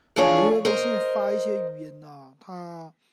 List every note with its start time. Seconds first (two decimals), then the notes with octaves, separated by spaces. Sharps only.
0.16 E3 F3 D4 F4 G#4 C#5
0.65 A#4 C5 D#5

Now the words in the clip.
啊，因为微信发一些语音呢，它。